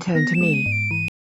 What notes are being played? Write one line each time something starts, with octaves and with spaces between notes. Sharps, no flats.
B3 A#6
E7
G#3
D#7
G#2
D7
E3 D#7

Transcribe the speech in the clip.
turned to me.